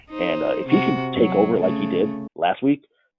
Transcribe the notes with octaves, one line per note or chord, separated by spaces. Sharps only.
D#4 C5
C3 F#4
F#3
C#3 A3